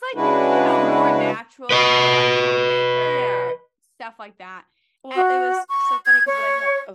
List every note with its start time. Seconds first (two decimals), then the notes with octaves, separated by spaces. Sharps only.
0.15 C#3 G#3 D4 E4 F#4 B4
1.71 B4 D#5
5.15 F#4
5.69 C#6
6.06 G#6
6.25 C#5